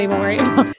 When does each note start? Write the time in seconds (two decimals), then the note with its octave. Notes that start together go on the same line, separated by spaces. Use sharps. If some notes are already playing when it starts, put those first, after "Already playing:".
Already playing: A3
0.11 G2
0.38 A2 D4 G4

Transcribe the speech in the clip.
even worry about it.